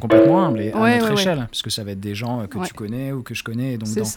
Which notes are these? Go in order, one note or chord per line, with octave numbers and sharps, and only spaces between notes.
E4 A#4 C5 C#5 E5